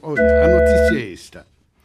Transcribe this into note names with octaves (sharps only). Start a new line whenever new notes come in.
D2 B4 E5